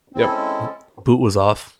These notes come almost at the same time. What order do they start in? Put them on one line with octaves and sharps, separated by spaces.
C4 E4 A4 C#4 G#3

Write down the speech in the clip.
yep boot was off.